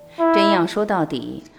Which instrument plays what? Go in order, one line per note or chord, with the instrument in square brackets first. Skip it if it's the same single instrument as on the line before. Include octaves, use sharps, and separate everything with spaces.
[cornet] E4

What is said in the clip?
真要说到底。